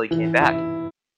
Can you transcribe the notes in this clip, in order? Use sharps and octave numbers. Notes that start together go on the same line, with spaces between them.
E3
E4